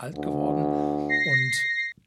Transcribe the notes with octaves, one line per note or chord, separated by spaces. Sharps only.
D2
A#6 C7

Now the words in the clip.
alt geworden und